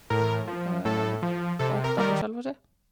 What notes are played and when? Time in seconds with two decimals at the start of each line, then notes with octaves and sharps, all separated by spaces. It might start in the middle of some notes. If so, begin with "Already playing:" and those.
0.10 A2 A#4
0.47 F3
0.85 A2 A4
1.22 F3
1.59 C3 A4
1.84 A#4
1.98 D#3 G3 A#4